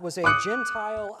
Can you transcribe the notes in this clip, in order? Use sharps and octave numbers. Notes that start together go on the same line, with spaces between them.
D6 D#6 F#6 C#7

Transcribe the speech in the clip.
was a Gentile